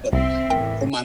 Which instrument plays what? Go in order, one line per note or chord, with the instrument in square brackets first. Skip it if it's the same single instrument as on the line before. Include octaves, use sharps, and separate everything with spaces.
[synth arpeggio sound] C2 [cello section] C4 [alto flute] E5
[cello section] E2 A2 E3 [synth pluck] A#4 G5